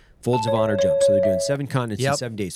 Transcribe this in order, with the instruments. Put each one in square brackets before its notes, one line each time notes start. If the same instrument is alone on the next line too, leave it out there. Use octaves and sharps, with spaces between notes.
[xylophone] A5
C#5
E5
C#5
C#5
E5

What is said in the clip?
folds of honor jumps. So they're doing seven continents in seven days.